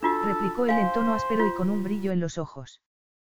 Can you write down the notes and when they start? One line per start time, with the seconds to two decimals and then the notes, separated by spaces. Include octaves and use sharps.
0.03 D4 F4 F#4 A4
0.69 C5 F5 G#5
1.39 F4